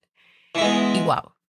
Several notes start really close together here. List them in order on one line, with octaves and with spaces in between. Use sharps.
E3 E4 G#3 B3